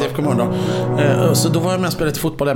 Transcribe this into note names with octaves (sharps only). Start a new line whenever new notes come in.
G#2 B2 D#3 F#3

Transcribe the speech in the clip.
IFK Mölndal. Eh, Så då var jag med och spelade fotboll där.